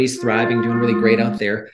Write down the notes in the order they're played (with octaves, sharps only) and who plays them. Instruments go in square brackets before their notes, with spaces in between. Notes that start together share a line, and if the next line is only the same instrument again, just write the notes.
[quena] F4
[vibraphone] G#3 D#6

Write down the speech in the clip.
He's thriving, doing really great out there.